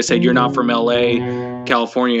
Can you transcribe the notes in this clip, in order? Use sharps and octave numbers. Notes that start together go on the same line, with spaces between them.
F3
C#3
B2
B2